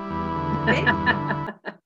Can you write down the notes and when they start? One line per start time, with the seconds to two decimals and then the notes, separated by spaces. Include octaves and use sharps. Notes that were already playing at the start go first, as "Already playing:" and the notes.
Already playing: G3 E4
0.10 E2
0.35 D3
0.62 E2
0.87 G2 E4
1.13 D3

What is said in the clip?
Ik weet het niet.